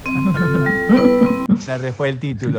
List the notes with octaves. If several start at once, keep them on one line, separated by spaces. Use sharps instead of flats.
C4
F4 A4
G3
B3 E4 B4
C4